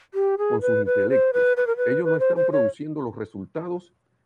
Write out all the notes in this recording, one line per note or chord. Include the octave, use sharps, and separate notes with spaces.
G4
G#4
B4
B4
C5
B4
B4
A#4
B4
B4
C5
C5
C#5